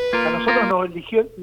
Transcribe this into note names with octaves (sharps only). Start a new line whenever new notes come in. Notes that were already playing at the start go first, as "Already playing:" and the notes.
Already playing: B4
A#3 F4 A#4
A#3 F4 A#4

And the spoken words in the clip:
A nosotros nos eligió,